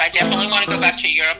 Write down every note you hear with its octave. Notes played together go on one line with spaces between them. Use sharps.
E3 A3 C4 E5
D#6
C#6
E3 C4 D#6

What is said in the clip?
I definitely want to go back to Europe.